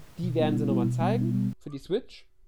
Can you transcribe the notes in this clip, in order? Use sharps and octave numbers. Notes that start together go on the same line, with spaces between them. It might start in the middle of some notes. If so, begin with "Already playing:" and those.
B2
G3 B3 E4
B2
G3 B3 E4
B2
G3 B3
B2
G3 B3